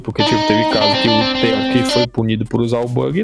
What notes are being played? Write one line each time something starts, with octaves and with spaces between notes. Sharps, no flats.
D4
D#4
C4
D4
C4
D4
C4
C4
D4